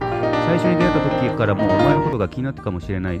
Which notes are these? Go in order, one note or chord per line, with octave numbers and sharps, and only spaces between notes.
A#1 G4
F4
A#2
D#4
A#1 D4
A#2
D#2 D#4
D#3 D4
D#2 C4
D#3 C4
D#3
G#1
G2 D#4
G2 D#4
F4
A#4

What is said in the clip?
最初に出会った時からもうお前のことが気になってかもしれない。